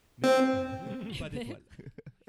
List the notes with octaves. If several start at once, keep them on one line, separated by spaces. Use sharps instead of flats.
C4